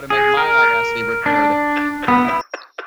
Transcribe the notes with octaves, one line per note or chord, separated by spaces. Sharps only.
G#4
A#4
D4
B3
E4